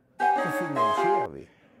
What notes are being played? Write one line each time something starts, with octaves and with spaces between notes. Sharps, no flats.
G4 C5 F#5 G#5
D4 D#4 C#5
G#4 E5 C6
F4 G4 F5 G#5